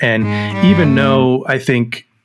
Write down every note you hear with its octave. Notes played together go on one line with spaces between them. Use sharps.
G#2 G#3
G3
G2
A3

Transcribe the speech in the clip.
And even though I think